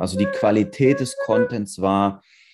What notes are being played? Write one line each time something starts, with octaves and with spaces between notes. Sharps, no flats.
C5
C#5
C5
C5
C#5
C#5
B4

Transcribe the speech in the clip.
Also die Qualität des Contents war